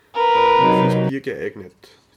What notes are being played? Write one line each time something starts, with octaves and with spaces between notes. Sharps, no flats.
A#4 B4
C3 F#3 D#4